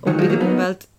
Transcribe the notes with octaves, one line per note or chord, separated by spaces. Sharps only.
D#3 F#3
F3 G#3
F#3 A#3
B3 D#4